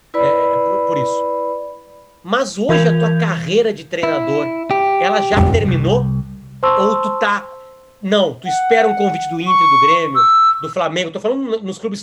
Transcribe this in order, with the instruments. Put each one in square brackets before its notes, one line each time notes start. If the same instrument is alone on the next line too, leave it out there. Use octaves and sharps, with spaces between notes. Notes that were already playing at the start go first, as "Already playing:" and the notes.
[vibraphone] E4 B4 D5 B5
[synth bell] E3 A#4 G6 G#6 F7
[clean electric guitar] E4
G4
C2
[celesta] C5 A5 C6 C#6 E6
[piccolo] F#5
C#6
E6